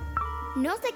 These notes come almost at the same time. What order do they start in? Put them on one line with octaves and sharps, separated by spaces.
E6 D6 B5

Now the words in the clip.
No sé